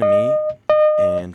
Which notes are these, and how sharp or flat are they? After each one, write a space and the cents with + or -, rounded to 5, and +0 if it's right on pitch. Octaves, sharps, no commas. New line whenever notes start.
D#5 -25
D#5 -30